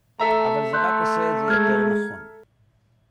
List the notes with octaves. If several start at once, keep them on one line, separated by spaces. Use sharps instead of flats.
A3 A4 E5 A#5
A3 C6 F#6 G6
G#3 F6 G#6